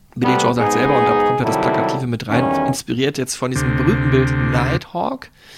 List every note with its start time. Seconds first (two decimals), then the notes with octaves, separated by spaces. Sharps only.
0.23 C3 G3 A3 B3
0.59 B1 G#2 B3 D#4 G#4
1.44 C3 D#3 F#3 G3 E4 A4
2.30 E2 D#3 G3 C#4
3.56 D2 C3